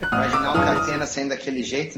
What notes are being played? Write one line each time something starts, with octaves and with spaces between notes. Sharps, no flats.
F#6
A1 D#6 F6
D6 E6
G2 E3 D#6 F6
D#6 F6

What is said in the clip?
Imaginar o Catena saindo daquele jeito?